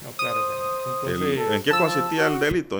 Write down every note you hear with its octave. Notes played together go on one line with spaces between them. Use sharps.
C5 D#6
A4
F3 A5 E6
F#4